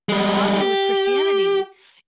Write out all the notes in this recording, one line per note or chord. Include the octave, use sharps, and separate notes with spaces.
G3 G#3
G4